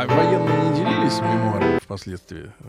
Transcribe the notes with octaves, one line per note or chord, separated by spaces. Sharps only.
B2 G#3 D4 A4
B2 G#3 D4 A4
A2 F3 A3
A2 F3 A3
C3 G#3 B3 E4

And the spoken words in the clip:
А военные не делились мемуарами впоследствии?